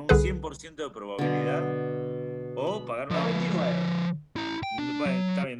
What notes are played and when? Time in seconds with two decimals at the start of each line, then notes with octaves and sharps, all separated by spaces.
0.09 C2 D3 G#4 B4
1.19 B2 D3
2.67 B5
3.11 F3 B4
4.36 E4 A#5
4.63 G5
4.79 D4
5.06 F#3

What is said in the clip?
un 100% de probabilidad o pagar una... 99. Bueno, está bien,